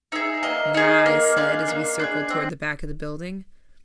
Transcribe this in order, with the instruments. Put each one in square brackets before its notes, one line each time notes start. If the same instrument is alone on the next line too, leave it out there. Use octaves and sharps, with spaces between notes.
[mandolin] D#4 G#4 E5
A#3 D#5
D#4 G#4
A#3
D4 F4 G#4
A#3
D4 F4 G#4
C4